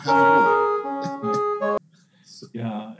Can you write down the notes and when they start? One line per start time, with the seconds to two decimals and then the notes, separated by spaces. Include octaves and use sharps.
0.07 C#4 A#4
0.45 G#4
0.84 C#4
1.22 G#4
1.61 G#3 C#5